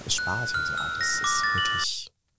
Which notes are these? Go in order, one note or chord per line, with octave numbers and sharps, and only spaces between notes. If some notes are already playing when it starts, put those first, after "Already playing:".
F#6
F6
E6
A#6
D6
A6
F#7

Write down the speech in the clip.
Spaß. Und so, ah, das ist wirklich